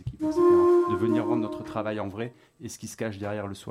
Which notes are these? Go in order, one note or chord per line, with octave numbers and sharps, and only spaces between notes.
D#4
F4
D#4